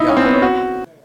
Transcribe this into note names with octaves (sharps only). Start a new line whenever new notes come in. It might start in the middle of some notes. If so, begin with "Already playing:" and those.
Already playing: D#4 E4
C#4
C4
B3
C#4
F#4